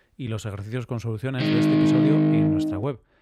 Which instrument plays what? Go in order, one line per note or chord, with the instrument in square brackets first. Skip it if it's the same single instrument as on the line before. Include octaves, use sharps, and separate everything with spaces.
[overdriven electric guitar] D#3 G#3 [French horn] D#4